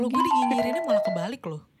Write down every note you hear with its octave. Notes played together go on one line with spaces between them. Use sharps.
C6
B5
A5
G5
E5
E5
D#5
E5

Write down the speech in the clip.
Oh. Kalau gue dinyinyirinnya malah kebalik loh.